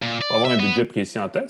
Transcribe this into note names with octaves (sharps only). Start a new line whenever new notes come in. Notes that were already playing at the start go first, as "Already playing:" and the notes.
A#2
D5
E5
B3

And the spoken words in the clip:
faut avoir un budget précis en tête.